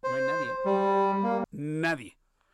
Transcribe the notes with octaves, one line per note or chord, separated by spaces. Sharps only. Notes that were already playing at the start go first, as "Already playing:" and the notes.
C5
G3
A#3